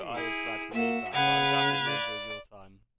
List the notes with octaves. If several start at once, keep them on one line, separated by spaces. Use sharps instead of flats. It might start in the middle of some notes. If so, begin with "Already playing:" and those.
E4 G#4
A#3 F#4 E5
C#3 G#4 B4 F5 F#5 G#6
D5